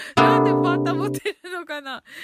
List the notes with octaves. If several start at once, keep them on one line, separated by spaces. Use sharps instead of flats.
C3 A#3 B3 D4 A4